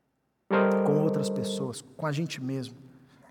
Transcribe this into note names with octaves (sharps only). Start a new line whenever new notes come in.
G3 A4 A#4 C5 D#5